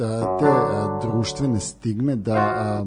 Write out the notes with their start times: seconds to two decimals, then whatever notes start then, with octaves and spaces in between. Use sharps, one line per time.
0.22 F#2
0.42 D3 F#3 D4
2.34 F4 F#4 C5 F5